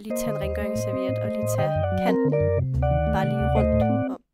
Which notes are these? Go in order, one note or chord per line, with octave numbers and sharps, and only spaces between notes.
A#3 C5 D#5
D3
D#2
A3
A2
C4
A2
A3
A2
D3 D#5 G5
F#2
D5 F#5
F#3
C4 A#4
D3
A#4 D5
F#2
C3
D2
D5 F#5
D#3
A3
C3
D2
A3 C5 D#5
A2
D5 F#5
C4